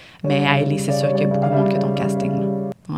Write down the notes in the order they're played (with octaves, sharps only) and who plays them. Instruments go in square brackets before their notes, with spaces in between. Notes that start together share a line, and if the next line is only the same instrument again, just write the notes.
[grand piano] G3 C#5
C#3
G3
C#3 D5
C#5
G3
D5
C#3
F5
G3 E5
C#3
G3
C#3
G3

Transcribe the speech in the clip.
Mais à LA, c'est sûr qu'il y a beaucoup de monde qui a ton casting. là.